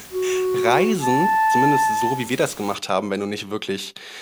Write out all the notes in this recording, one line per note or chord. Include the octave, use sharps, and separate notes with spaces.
F#4
A5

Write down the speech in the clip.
Reisen, zumindest so wie wir das gemacht haben, wenn du nicht wirklich